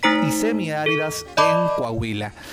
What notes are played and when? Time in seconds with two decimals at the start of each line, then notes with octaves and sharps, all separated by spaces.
0.03 A3 D#4 C5 A#5 B6
0.86 A4
1.37 D5 D#5 A5 B5 D6